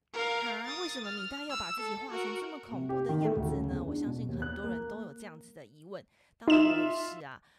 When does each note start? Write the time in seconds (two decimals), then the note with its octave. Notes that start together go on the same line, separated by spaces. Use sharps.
0.14 A#4 F5
0.65 D#6 A6
1.05 F6
1.50 E6
1.80 A4
2.11 F#4 A#4
2.71 C3
2.89 G4
3.09 D#3
3.24 A3
3.36 D2
3.50 C#3
3.70 E2
3.88 D4
4.06 B2
4.28 D#2
4.42 F#6
4.64 A#3
6.48 D#4 F4 E5 E7